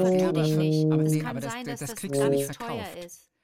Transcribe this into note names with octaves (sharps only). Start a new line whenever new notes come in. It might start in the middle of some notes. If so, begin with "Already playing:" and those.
Already playing: F#3
D#3
C#3